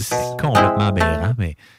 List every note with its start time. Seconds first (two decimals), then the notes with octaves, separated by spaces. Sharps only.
0.11 B2
0.55 G#3 C4 E4
1.00 A3